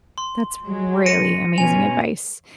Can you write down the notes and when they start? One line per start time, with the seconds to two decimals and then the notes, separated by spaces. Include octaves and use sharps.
0.18 C6
0.64 F#3 G#3
1.06 A#6 C#7 D#7
1.58 B2 C#4 G#5 F7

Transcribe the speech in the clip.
That's really amazing advice.